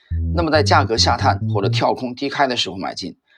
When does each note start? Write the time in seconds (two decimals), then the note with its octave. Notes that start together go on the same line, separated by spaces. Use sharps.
0.11 E2
0.55 G2
0.97 F2
1.20 G2
1.41 A2
1.63 A#2